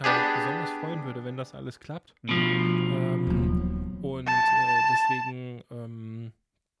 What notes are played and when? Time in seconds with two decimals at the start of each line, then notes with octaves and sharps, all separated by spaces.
0.04 B3 D4 G4 G#4
2.29 B2 F3
3.27 D#1 F#3
4.27 A5